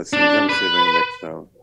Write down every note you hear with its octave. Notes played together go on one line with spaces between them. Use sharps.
D4
B4